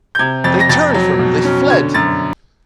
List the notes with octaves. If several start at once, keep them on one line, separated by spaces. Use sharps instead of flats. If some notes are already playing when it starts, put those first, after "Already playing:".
G6
C3 G#6
F2 A6
A#6
F2 A6
F#3
B2
C#4
D3 G#6
F#2 A6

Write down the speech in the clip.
they turned from you, they fled.